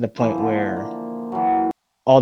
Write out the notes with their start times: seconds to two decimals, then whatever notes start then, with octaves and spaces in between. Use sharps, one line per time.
0.18 E3 F3 A#3 C5
0.38 D3
0.76 A#3
1.32 E3 F#3